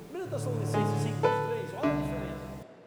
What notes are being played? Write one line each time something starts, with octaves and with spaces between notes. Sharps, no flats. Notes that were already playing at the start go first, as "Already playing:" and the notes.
A2 D3
G#3
A4 B4
C2 D3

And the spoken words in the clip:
1 Tessalonicenses 5, 23, olha a diferença.